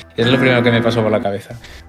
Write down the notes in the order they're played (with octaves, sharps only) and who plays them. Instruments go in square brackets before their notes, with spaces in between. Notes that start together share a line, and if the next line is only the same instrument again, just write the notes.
[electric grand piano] A#1 G#6 [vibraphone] A#3 F4 [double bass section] B3